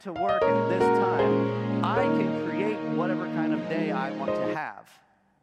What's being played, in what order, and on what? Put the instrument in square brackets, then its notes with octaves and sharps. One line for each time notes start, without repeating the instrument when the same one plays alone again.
[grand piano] F5
D#5
[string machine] A#2 G#3 C#4 [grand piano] A#4 C#5
[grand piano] F#4 A#4
G#4 C5
[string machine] D#3 A#3 D#4 [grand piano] A#4 C#5
[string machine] F3 G#3 D#4
[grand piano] C5 D#5